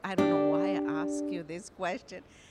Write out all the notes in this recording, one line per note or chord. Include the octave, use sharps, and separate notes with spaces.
D4 G4 D5